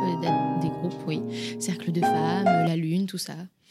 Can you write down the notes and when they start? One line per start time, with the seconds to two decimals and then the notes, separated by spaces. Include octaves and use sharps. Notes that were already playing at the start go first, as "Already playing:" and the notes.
Already playing: C3 A#5
0.26 C3 D#3 G3 G#5
1.14 A#2 G#3
2.02 A#2 G#3 G5
2.46 F5